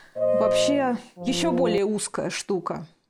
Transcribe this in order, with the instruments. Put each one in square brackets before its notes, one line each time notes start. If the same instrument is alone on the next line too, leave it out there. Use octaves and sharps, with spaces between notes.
[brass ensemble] A#2 F3 C5 D#5
G2 F3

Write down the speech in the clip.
вообще еще более узкая штука.